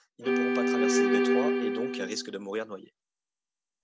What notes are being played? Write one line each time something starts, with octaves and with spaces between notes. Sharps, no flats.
B3 G4